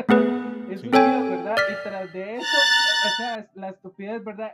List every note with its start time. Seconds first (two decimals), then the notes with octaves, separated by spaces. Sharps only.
0.09 A3 B3 G#4 B4
0.93 C4 A4 C#5 G5 G#5
1.57 D5 F6 B6
2.42 A#5 F#6 A6